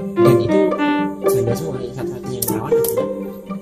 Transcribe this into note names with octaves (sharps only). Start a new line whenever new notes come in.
F4
D#4
D4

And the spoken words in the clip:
dan itu janda semua yang satu-satunya yang perawan adalah